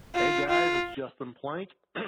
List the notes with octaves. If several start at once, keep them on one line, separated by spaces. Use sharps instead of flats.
F4
F4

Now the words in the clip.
Hey guys, it's Justin Plank.